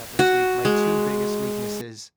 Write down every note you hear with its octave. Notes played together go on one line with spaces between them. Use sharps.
F#4
G#3